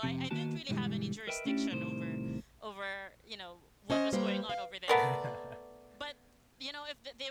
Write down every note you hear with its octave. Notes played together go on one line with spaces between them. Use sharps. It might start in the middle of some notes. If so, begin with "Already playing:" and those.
F2 C3
D#3 A#3 B3 F#4 A5
G2 B2 D3 E3 G3 G#3
A#4 B4 D#5 E5 G5 B5
A3 C#4 D4 E4 G4
C2 A2 C3 D#3 C5
C#4 C5 D#5
G3 A#3 B4 C5
F5
A3 B3 A#4 D5